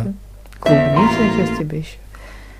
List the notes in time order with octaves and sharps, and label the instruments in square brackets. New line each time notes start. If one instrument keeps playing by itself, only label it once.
[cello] E2 [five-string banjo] E5
[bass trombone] A1 [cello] A#3 F4 [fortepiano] A#5 C6